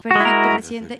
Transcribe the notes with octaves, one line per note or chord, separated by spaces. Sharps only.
G#3 E4 F#4 A#4